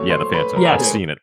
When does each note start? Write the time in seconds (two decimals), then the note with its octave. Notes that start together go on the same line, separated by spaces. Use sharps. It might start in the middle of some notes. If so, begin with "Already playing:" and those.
Already playing: A#2 F#3 A3 C#5 C#6
0.10 C5 C6
0.34 B4 B5
0.57 A#4 A#5
0.74 G#4 G#5